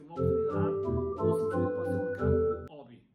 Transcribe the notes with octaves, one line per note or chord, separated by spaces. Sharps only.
F2 C3 F3 A4
G2 E3 G3 G4
E2 B2 A3 E4
G2 E3 A3 D4 F4 A4
G2 F3 C4 F4 B4
G2 F3 C4
E2 C3 G3 A4